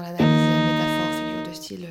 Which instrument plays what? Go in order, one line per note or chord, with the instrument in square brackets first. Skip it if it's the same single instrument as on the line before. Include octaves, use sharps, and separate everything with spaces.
[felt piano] D#2 [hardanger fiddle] D#4